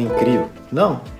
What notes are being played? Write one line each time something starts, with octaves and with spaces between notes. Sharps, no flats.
E4 A4 B4 A5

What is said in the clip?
incrível. Não,